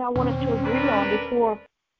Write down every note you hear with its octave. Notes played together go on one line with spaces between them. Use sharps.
E2 B2 D#3 C4 C#4
D4 A#4 B4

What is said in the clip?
I want us to agree on before